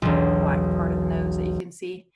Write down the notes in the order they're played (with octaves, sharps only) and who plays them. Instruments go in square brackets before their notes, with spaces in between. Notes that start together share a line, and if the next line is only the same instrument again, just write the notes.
[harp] E1 B1